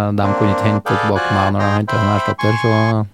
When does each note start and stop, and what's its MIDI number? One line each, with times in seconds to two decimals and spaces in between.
0.23 0.77 58
0.23 0.77 60
0.23 0.77 62
0.86 1.09 68
0.86 1.09 69
0.86 1.09 71
0.86 1.09 74
0.86 1.09 77
0.86 1.09 79
1.16 1.49 65
1.16 1.49 66
1.16 1.49 72
1.16 1.49 74
1.16 1.49 80
1.16 1.49 90
1.59 1.77 63
1.59 1.77 68
1.59 1.77 79
1.59 1.77 82
1.59 1.77 84
1.88 2.31 72
1.88 2.31 76
1.88 2.31 79
1.88 2.31 83
2.39 2.91 80
2.39 2.91 84
2.39 2.91 85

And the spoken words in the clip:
de kunne ikke hente tilbake meg når de hentet en erstatter, så